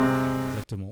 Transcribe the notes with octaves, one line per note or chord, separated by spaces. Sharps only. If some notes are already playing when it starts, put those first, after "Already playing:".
Already playing: C2 C3 G#3 C4